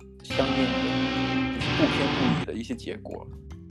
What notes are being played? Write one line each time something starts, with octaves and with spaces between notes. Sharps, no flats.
B1 C4
B2 D3 F3 G3